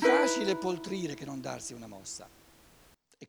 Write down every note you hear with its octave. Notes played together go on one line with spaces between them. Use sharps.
D#4 E4 B4